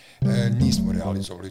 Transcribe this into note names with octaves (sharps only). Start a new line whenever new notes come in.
C3 G3
F2 D3 G#3 A#3
F1 F#3 A3
G2